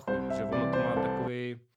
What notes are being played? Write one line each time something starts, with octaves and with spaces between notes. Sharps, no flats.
C2 C5
E5
C3 E3 D5
C5
C2 A4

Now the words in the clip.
chuť, protože ono to má takový,